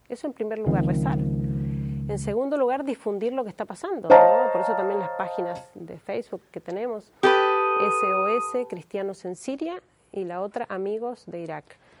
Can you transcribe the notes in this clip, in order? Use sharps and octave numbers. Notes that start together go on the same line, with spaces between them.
C#2 D#3 F3 C4
C5 C#5 D#5 F5 A5 A#5
G4 A4 B4 D#6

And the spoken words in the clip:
Eso en primer lugar, rezar. En segundo lugar, difundir lo que está pasando, ¿no? Por eso también las páginas de Facebook que tenemos, SOS Cristianos en Siria y la otra Amigos de Irak.